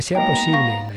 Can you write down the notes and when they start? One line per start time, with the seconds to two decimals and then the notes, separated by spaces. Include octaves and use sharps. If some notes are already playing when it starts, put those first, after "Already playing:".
0.15 F#3 G#3 A#3 B3 D#4 G5 A#5
0.53 F5 C#6 A#6